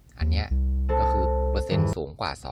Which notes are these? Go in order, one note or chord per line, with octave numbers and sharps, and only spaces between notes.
D#2
C2
C4 A4
E2 G2 D#3